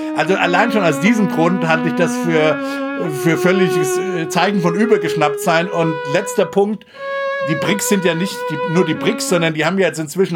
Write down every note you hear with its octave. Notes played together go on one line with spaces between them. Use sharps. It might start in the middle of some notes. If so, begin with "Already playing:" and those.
Already playing: D#4
C#4
B3
B3
C#4
F#4
G#4
B4
C#5
B4
B4
C#4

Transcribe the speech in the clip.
Also allein schon aus diesem Grund halte ich das für, für völliges äh, Zeichen von übergeschnappt sein. Und letzter Punkt, die BRICS sind ja nicht die, nur die BRICS, sondern die haben ja jetzt inzwischen